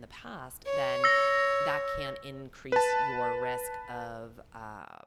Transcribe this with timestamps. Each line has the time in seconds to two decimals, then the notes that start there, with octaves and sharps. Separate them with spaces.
0.66 C#5
1.04 E6 A#6
2.72 B4 A5